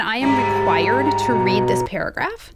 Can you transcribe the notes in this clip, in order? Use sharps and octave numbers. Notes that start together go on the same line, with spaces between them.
G#2 G3 E4 A#5
B2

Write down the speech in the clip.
I am required to read this paragraph